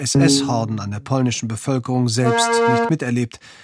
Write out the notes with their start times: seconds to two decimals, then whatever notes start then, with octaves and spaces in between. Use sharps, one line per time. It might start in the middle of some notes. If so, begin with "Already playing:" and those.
0.15 C#3
2.23 A#3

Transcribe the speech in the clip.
SS-Horden an der polnischen Bevölkerung selbst nicht miterlebt,